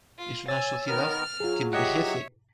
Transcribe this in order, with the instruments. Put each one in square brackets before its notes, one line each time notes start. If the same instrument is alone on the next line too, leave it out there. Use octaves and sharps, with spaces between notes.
[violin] F4
[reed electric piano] C#5 [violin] G#5 [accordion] E6 [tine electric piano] A6
[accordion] D#3 B3 A#4 [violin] F6
[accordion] F#3 [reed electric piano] F4 G#4
[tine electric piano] G4 D#5 F#5 [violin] C#5 E5